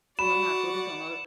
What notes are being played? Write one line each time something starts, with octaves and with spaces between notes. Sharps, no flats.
F#4 D5 F#5 B5 E7